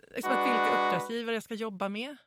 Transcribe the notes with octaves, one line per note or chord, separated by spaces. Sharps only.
G#3 D4 F#4 B4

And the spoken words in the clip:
liksom att vilka uppdragsgivare jag ska jobba med.